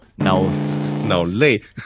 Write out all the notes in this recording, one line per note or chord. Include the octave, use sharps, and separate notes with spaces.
D3 G#3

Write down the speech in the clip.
脑脑类